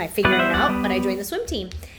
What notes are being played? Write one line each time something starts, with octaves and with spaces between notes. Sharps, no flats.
G3 B3 E4 B4 D5
F#5
C5 E5
D5 F#5
G3 B3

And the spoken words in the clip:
I figured it out but i joined the swim team.